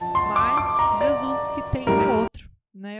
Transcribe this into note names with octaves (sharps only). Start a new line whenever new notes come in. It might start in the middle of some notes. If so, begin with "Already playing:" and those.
Already playing: F3 A5
C6
D6
D6
A#5
D5
A2 G3 A#4